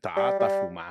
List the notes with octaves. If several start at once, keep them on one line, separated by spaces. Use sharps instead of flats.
G3
G3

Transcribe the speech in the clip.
تعاطفوا مع